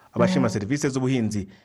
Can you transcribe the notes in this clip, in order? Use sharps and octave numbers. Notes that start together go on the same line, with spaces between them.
F3
F#3